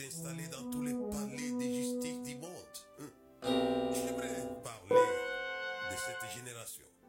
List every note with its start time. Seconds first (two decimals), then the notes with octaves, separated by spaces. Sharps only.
0.11 E3
0.56 B3
0.98 G#3
1.27 B3
3.43 B1 C4 G4 A#4
4.91 A4 B4 C5 F#5